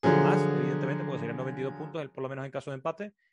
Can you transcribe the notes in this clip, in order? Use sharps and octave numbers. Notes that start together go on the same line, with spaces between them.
D3 F3 F#3 G#4